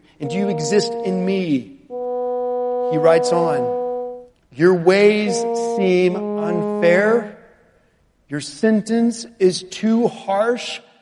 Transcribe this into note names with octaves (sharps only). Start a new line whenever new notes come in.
A#3
B3
A#3
G#3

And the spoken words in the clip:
And do you exist in me? He writes on, Your ways seem unfair. Your sentence is too harsh